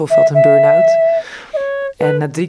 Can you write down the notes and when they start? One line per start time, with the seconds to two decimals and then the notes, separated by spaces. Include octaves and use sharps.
0.10 E5
0.34 E5
1.53 D#5
1.56 C#5
2.00 B4